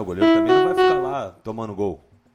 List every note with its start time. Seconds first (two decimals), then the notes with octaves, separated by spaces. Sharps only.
0.21 E4
0.49 F#4
0.78 F#4